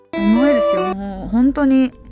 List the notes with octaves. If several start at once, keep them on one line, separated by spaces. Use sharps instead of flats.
E4
D5
F#4